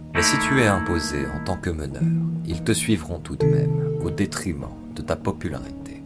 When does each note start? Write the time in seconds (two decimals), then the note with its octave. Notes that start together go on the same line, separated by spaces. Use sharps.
0.15 A3 A#3 D#4 E4 A#4
2.01 E3
3.40 C3 D#3 A4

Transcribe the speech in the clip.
Mais si tu es imposé en tant que meneur, ils te suivront tout de même, au détriment de ta popularité.